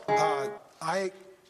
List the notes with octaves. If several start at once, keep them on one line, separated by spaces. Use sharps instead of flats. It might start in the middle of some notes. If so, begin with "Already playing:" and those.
G#3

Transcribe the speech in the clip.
uh, I